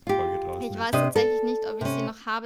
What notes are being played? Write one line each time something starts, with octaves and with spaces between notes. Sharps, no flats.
F4 G4
C3 D4 D#5
A4
C3 C#4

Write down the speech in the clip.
Folge draußen Ich ist. weiß tatsächlich nicht, ob ich sie noch habe.